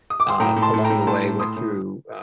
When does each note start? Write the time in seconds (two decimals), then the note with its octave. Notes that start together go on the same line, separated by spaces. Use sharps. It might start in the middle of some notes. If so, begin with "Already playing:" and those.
0.10 D#6
0.20 D6
0.30 C6
0.40 A2 G5 A#5
0.56 A2
0.62 A5 C6
0.74 A2
0.84 G5 A#5
0.90 A2
1.01 A#5
1.07 A2 A5 C6
1.23 A2
1.40 A2 C6 D#6
1.57 A2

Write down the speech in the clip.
uh, along the way went through